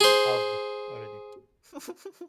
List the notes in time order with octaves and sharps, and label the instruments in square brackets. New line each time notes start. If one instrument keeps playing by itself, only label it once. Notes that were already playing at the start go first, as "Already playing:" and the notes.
[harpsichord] G#4 C5